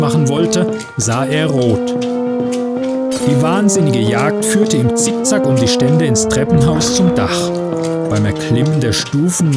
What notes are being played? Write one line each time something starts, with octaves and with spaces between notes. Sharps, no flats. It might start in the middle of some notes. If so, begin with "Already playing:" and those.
Already playing: A#3
A3
C4
B3
C4
B3
G3
G#3
A3
A#3
C4
B3
A3
A#3
B3
F3
E3
D#3